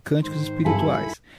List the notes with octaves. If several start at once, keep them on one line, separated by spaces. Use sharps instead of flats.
G#2 D#3 C5
E4 A4 G#5 B5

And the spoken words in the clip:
cânticos espirituais.